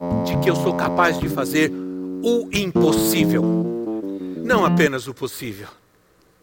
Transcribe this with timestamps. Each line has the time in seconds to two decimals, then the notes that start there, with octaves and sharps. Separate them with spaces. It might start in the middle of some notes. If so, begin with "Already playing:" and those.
Already playing: F2
0.11 A2
0.33 D3
1.21 F#2 D#3
1.29 G2
1.36 F#2
2.53 E3
2.75 A#2 F3
2.86 A2
2.97 E3
3.15 A2
3.19 G#2 F3
3.42 A2
3.63 A#2
3.86 A2
4.02 G2
4.19 F#2
4.35 E2
4.52 E2 F#3
4.66 F3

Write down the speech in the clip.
de que eu sou capaz de fazer o impossível, não apenas o possível.